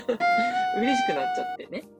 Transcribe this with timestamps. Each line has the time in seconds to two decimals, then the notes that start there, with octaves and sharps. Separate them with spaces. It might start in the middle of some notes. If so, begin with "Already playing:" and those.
0.20 F5
0.53 F#5
0.85 G5
1.19 F#5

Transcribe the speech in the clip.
嬉しくなっちゃってね。